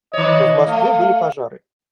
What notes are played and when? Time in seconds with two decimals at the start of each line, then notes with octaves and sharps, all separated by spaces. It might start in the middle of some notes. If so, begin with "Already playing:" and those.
0.13 D#3 C#5 D#5
0.67 A3 F5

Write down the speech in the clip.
в Москве были пожары,